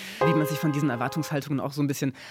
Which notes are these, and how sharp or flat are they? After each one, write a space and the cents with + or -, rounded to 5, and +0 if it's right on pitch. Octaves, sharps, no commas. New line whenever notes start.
G#4 -15 C5 +0 B5 -10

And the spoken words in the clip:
Wie man sich von diesen Erwartungshaltungen auch so ein bisschen